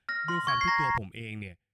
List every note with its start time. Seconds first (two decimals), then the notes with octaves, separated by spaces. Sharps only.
0.09 F6 A#6
0.28 C6
0.47 C#6 G#6
0.61 C7
0.68 A#5 A#6